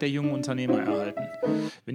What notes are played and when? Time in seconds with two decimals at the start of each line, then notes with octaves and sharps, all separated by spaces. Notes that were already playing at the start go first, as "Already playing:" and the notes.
0.23 D4
0.68 C#4 E4 F#4 C5
0.88 E4 G#4 D5
1.17 E5
1.43 D#3 A3 D#4 B4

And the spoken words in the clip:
der jungen Unternehmer erhalten. Wenn